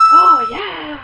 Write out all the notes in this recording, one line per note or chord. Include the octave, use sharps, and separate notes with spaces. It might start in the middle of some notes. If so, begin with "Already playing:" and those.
Already playing: E6